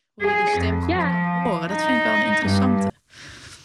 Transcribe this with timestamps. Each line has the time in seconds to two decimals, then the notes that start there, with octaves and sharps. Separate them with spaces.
0.21 G#4
0.57 F2
0.95 F3
1.71 D#4
2.46 G2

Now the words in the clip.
Hoe je die stem goed ja. kan horen. Dat vind ik wel een interessante.